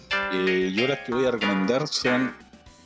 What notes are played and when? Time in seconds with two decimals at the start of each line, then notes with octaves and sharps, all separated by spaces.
0.11 G3 D4 C5 D5 A5
0.47 F#4 G#4 A#4 C#5 D#5
0.77 G#4 C5 C#5 D#5 F5 G5
1.12 D#3
1.41 C#3 B3 D4 A#4 B4 F5
2.05 G#3 A#3 D4 D#4 F#4 D#5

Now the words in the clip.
Eh, yo las que voy a recomendar son.